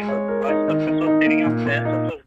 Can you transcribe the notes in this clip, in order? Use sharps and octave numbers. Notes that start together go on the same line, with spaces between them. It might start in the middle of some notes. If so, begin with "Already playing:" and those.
Already playing: G#3
C#5
A#4
D#4
D#3
D#3
D#4
A#3
A#2
A#2
D#4